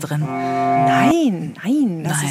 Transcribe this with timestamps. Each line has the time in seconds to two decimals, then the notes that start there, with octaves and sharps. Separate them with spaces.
0.22 C3 F3
0.43 F4
0.64 F4
0.84 F4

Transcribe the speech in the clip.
da drin. Nein, nein, das nein.